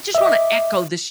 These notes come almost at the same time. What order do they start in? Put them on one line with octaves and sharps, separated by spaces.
E5 D#5 D6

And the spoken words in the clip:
just want to echo this